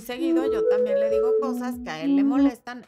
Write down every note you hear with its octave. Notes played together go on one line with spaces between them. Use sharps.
E4
A4
B4
C#5
A4
B3
C#4
C#4